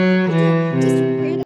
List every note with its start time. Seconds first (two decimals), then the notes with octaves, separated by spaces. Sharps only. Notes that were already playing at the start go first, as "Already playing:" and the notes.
Already playing: F#3
0.30 E3
0.74 C3